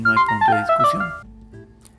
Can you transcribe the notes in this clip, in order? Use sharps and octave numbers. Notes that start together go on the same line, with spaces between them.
F6
C6
A#5
A5
G5
F5
E5
E5
D5
F5